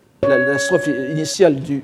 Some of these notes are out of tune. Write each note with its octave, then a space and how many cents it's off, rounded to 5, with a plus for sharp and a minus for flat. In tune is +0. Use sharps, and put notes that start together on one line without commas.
C#5 +15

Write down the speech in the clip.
la, strophe initiale